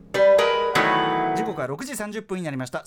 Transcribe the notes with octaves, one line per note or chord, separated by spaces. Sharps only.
G3 B4
G#3 A#4 B4
D#3 E3 F#3 A3 B3 E4